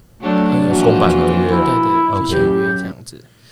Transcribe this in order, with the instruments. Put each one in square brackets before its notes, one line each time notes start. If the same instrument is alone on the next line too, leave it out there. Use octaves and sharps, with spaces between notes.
[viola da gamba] F#3 D4 [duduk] A3
[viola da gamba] E3 F3 A#3 [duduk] F#4
[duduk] E4
[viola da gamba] F#2 [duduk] G4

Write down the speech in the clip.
合约书，公版合约，对对，去签约这样子。